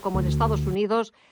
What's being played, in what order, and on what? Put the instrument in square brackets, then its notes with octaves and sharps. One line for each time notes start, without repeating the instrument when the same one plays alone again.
[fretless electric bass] D2